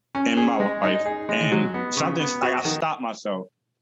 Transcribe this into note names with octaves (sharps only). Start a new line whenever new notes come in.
C#4
G#4
G#3
D#4
G#4
G#3
F#3
B3
C#3
B3
F#4
D#3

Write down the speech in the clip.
in my life and mm-hmm. something like I stopped myself